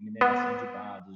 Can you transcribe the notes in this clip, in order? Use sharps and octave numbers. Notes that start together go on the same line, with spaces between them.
B3